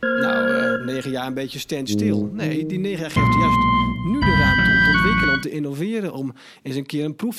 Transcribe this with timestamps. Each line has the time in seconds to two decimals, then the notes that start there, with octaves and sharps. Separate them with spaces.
0.03 A#3 C5 F6 G#6
1.89 G#2
2.41 D#3
3.16 B1 A#2 G#3 C6
4.22 F#1 C2 B5 G6
4.58 A1 F#3
4.94 C#6 F#6